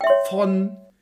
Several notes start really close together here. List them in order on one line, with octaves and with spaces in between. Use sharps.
G5 E5 C6 C#5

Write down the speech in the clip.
von